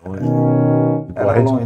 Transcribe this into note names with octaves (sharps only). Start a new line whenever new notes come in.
B2 D#3 C#4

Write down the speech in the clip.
longe. De, era longe.